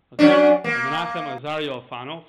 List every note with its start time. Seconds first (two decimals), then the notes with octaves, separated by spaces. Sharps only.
0.19 F#3 C#4 D4
0.64 A#3